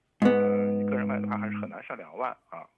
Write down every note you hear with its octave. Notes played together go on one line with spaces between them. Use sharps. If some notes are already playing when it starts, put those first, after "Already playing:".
G#2 B3